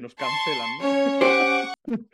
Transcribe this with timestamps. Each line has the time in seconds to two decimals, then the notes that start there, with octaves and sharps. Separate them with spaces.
0.20 A5 C6 C#6
0.80 C#4 C#5
1.21 G4 C5 F#5 C#6 D6